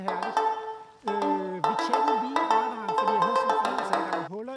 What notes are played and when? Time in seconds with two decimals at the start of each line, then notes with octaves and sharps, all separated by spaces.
0.08 A3
0.23 G4
0.37 A4
1.08 A4
1.22 D4
1.64 A4
1.79 E4
1.93 A4
2.08 A4
2.36 E4
2.50 A4
2.88 A4
2.98 C5
3.07 A4
3.22 C5
3.36 C5
3.49 A4
3.65 G3
3.78 G3
3.93 E3
4.13 E3